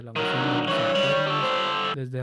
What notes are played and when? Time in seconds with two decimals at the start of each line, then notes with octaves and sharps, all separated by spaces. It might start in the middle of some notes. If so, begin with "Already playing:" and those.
0.16 D#3 F#3 A#4
0.41 D4
0.68 G2 E3 C#5
0.95 G3
1.27 G4 A4
1.42 C5